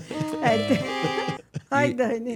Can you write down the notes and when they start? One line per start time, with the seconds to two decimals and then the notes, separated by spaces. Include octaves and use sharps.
0.11 D#4
0.47 G#2 D5 E5
0.81 C4 G4 G#4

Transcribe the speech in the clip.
É, Ai, Dani.